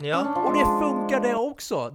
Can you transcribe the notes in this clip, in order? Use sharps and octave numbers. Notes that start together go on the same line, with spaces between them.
C#4
D4
F3
G#3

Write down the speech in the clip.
Ja. Och det funkar det också!